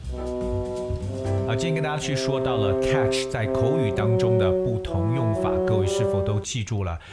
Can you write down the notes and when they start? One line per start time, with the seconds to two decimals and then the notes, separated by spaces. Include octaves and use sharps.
0.10 B2
1.05 C3
2.01 C3
3.44 C3
3.92 F#3
4.87 E3
5.35 F#3
5.83 G3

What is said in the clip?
好，今天跟大家去说到了 catch 在口语当中的不同用法，各位是否都记住了？